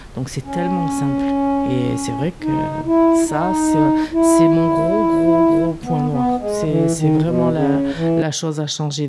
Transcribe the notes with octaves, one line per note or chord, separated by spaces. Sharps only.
C#4
D#4
E4
D#4
E4
B3
B3
G#3
E3
D#3
B2
C#3
E3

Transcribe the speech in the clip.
Donc c'est tellement simple. Et c'est vrai que ça, c'est mon gros, gros, gros point noir. C'est vraiment la, la chose à changer.